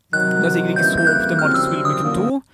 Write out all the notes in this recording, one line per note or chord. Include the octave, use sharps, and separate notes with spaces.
C3 D#3 F#3 F#6
F2 C#3 E3 G3 A#3 G6
G6
F#6
F#2 D3 G3 C4 E4 F6
E6
D#6
F#2 D3 F3 A#3